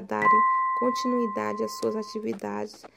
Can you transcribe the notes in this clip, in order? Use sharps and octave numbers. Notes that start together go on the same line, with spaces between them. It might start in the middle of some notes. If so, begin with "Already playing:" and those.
C6 B6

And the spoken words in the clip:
darem continuidade às suas atividades